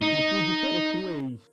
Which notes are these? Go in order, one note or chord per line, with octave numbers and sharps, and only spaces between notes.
D#4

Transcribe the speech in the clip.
tipo de férias com o ex.